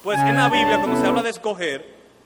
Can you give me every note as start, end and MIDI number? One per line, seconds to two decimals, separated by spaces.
0.14 0.50 49
0.14 0.50 80
0.50 0.80 37
0.50 0.80 43
0.50 0.80 62
0.50 0.80 73
0.50 0.80 81
0.84 1.16 48
0.84 1.16 59
0.84 1.16 61
0.84 1.16 64
0.84 1.16 69
0.84 1.16 71